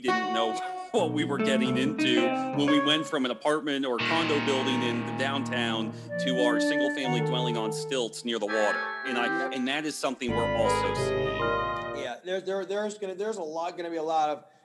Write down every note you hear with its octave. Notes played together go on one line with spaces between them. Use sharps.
F#4
B1
A3
C2
D#4
C4
C#2
C#5
A#2 D#3
F3 D5
D4
D#3 F#4 F#5 A#5
A4
A3 G4 A4 C#5 G#5
C4 G4
G#1 D3 F4 B5
G#4 A#4 B4
A2 C3 G4 D#5
A#2 C6 F6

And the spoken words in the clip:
didn't know what we were getting into yeah. when we went from an apartment or condo building in the downtown to our single family dwelling on stilts near the water. And I yep. and that is something we're also seeing. Yeah, there, there there's gonna there's a lot gonna be a lot of